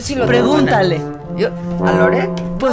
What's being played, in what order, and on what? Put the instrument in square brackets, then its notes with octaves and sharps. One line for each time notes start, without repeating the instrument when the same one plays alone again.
[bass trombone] F#2 [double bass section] C#3
[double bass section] D3
F3
[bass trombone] F#2